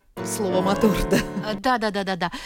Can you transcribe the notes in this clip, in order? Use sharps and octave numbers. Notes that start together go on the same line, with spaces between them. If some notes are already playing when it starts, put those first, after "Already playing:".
A2 F#3 A#3
G2 E3 A3 C#4 D5
C5
C#5
D3 F#3 A3 C5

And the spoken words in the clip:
слово мотор, да. Э, да, да, да, да, да.